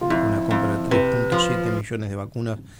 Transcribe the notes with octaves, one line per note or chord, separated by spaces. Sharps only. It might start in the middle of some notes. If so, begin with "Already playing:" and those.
F4
F2 E4
F2
C3 B4
F3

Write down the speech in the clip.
con una compra de 3.7 millones de vacunas